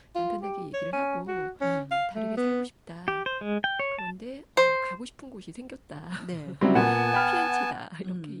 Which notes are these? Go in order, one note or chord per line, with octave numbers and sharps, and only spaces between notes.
F4
G4
C#5
C#4
F#4
C#4
F5
A3
B3
G4
C5
G#3
G5
C#5
A5
C5
C#3 F#3 G3 C4 E4
A#2 B3 F#5 G#5 A5
G5 B5 F6